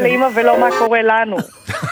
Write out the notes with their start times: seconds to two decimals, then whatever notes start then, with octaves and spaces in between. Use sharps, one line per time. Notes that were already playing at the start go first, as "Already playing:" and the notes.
0.10 C#6 B6 D#7
0.40 D#5
0.53 F#4 C5
0.70 C4 G#4 A5 D6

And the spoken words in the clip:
לאימא ולא מה קורה לנו?